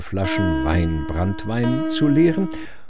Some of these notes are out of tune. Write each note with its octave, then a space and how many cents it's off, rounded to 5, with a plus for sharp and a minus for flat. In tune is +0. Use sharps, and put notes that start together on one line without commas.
D#4 +45
D#4 +35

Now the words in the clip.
Flaschen Wein, Brandwein zu leeren